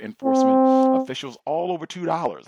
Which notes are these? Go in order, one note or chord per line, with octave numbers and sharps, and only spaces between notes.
C4